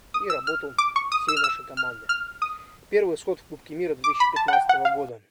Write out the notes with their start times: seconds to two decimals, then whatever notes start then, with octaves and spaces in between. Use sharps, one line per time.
0.14 D#6
0.30 E6
0.47 F6
0.78 D6
0.96 C#6
1.12 D#6
1.28 E6
1.37 F6
1.44 E6
1.77 F6
2.09 F6
2.42 D#6
4.04 D6
4.20 B5
4.36 A5
4.48 F#5
4.53 G5
4.69 F#5
4.85 F5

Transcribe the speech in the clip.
и работу всей нашей команды. Первый сход в Кубке мира 2015 года.